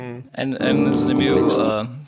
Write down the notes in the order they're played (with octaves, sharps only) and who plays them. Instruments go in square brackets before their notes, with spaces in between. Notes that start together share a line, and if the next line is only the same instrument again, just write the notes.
[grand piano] A2 G3 A#3 [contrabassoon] D3
[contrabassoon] D#3 [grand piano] G3 C4 D#4
[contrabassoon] D3
C3